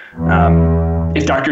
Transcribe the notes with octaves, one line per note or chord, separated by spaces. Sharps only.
E2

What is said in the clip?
Um, if Dr.